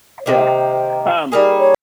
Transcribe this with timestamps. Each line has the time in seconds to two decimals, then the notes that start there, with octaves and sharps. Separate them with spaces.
0.21 C#5
0.25 C3 D#3 A#3 C5
1.32 G3 A#3 D#4 G#4 A#4
1.58 C#5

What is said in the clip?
Yeah. Um,